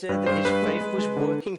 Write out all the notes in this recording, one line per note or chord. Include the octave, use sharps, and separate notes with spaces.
G2 B4
G2 C5
G2 B4
G#3
G#3
G#3
D3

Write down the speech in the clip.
there that his faith was working